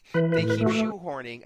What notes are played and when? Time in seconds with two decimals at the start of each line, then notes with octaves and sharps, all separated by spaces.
0.14 E3 B4
0.32 B4
0.38 A2
0.50 B4
0.61 A3
0.66 F#4